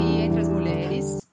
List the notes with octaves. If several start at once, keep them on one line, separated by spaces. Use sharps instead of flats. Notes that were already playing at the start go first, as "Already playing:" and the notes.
Already playing: E2 E3 G3
D4
E3
G3
D3
G3